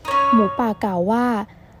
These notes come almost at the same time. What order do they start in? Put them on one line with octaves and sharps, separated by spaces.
D#4 C#5 C#4